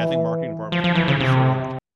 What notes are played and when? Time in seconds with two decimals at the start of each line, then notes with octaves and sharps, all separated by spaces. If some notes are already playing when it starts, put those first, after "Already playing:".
Already playing: E3
0.72 F3
0.84 F3
0.95 E3
1.08 C#3
1.20 C3